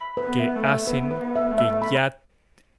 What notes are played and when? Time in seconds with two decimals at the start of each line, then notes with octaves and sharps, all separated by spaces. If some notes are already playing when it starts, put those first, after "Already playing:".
Already playing: B5
0.17 B4
0.24 B3
0.40 E5
0.55 A3
0.64 E5
0.87 B3 B4
1.11 B4
1.20 B3
1.36 E5
1.51 A3
1.58 E5
1.82 B5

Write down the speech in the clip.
que hacen que ya,